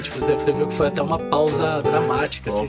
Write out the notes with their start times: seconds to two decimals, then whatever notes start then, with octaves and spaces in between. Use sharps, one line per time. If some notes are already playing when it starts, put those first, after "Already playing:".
Already playing: D3
0.22 D#4 G4 A4
0.54 F#3
0.86 G3
1.19 B3
1.52 A#2 G#4 A#4
1.84 B3 G4 A4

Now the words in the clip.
Tipo, você, você viu que foi até uma pausa dramática, Uma assim.